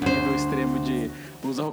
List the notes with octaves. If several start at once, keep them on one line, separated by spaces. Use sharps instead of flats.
D2 C5